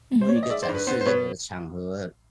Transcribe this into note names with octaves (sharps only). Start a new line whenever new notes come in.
C5
C#5
D5
D#5
G#3 D5 E5
C5 D5
G2
B4
B3 C5
C5
B2 B4 C#5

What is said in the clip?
或一个展示的场合